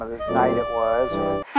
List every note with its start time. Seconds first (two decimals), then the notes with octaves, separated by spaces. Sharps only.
0.19 D#5
0.28 A#2 F#3 A3 C4 D5
1.09 G2 E3 G3